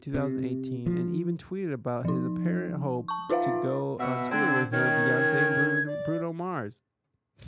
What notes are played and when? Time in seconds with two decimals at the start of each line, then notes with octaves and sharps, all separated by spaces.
0.14 C3
0.86 F3
2.05 F3 D#4
3.08 A5 C#6
3.30 D#4 F4 C5 E5 F5
3.99 B2 E5 F#5
4.31 D3 C4 G#6
4.72 D#3 C#4 G#6
5.87 D5